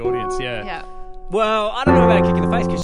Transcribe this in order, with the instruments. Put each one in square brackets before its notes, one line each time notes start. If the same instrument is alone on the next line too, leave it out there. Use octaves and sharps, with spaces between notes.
[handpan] F#4
[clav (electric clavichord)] F2 A5 [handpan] C4 F#4